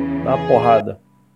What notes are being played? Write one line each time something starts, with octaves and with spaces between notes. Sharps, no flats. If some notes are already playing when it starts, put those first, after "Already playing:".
Already playing: E2 C#3 E3
G#4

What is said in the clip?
dá uma porrada.